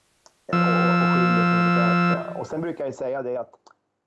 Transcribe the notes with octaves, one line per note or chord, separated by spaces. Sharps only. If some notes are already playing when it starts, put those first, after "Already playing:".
F3 E6